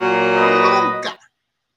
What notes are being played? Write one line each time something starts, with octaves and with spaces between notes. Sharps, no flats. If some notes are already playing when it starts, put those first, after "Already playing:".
Already playing: A#2 F#3 A#3
B4 D#5